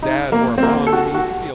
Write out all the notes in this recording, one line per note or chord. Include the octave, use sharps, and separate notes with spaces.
D#4
A#3
C4
A#3
A4
F#4
F#4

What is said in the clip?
dad or a mom. I mean, he could be a